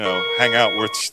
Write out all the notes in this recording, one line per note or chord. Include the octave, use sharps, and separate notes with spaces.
A#4 C#6